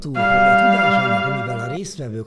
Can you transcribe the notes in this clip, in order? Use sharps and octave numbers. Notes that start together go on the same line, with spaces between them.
G3 F5